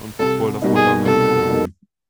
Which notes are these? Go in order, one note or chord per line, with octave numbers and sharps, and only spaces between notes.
C2 A4
B2 G3 A#3 D#4
G#4
C2 A4
B2 G3 A#3 D#4